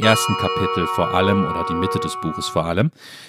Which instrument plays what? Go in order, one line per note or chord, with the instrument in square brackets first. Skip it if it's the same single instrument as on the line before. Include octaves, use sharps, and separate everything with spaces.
[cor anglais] F#4 [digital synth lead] A#4 [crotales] C#6 E6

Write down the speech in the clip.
ersten Kapitel vor allem oder die Mitte des Buches vor allem.